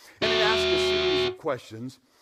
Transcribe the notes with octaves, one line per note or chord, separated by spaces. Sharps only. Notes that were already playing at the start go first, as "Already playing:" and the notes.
F#4 E5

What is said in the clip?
And it asks a series of questions,